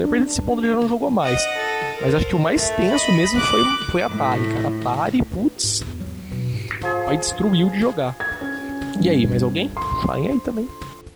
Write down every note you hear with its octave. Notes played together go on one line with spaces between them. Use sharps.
D4
D#5 F#5
A4
A#4 C5
A3
D#5 B5
D6 F#6
A2
G#2
E2
F#3
B2
G#2
F3 G#4
G#6
C#4
G2
C6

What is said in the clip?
Aí, a partir desse ponto, ele já não jogou mais. Mas acho que o mais tenso mesmo foi, foi Atari, cara. Atari, putz. O pai destruiu de jogar. E aí, mais alguém? Falem aí também.